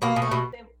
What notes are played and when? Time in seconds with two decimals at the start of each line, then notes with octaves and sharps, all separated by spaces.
0.02 B2 A#3
0.16 B2
0.22 A3
0.31 B2